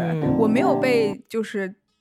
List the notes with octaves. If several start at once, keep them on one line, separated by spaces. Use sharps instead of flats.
A#2 D3 F3 A3 C4 D#4
C3
D3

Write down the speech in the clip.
嗯我没有被就是。